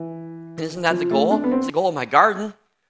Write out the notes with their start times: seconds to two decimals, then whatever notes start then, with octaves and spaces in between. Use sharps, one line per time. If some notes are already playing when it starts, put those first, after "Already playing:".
Already playing: E3
0.91 F3
1.11 A3
1.31 D4
1.44 B3
1.52 C4